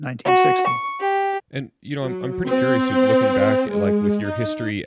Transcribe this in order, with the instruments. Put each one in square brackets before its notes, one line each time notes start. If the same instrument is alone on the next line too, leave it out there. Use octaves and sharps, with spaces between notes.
[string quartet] F#4
C#6
G4
[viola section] F#3
C4
G#3
D#4